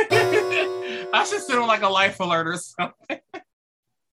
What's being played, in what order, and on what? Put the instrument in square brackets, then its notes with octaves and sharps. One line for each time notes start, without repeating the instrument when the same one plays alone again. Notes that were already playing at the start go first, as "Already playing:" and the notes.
[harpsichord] D4 F4 F#4 B4 C#5 F5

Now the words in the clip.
I should sit on like a life alert or something.